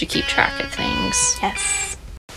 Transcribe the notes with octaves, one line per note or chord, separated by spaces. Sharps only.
C#4
B4
G4 G#4